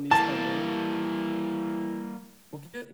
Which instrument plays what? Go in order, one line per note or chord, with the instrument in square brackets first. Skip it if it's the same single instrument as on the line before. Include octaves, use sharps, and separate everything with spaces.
[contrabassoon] E3 [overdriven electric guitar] G3 A#3 [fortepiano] A5